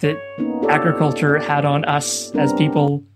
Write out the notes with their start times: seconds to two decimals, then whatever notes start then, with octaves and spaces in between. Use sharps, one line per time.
0.03 C#5
0.38 A#3 B3 C#4 D#4
0.62 F4 G4 A4 C#5 D5
1.29 D5
2.34 G3 B3 C4 D4 A#4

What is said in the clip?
that agriculture had on us as people